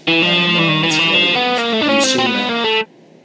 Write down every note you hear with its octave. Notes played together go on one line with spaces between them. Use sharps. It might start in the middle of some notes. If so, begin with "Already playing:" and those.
E3
F3
E3
D#3
E3
D#3
E3
F3
B3
A#3
A3
D4
C#4
C4
C4
B3
A#3
A3